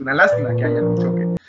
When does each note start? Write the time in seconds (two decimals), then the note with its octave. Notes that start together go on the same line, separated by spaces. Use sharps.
0.21 D5
0.32 A#2 B4
0.49 A#2
0.64 D4 A#4
0.82 F3
0.98 F3
1.14 F3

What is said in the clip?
una lástima que haya algún choque.